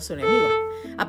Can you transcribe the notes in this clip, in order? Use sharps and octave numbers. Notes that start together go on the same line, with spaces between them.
A4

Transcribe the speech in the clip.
su enemigo. A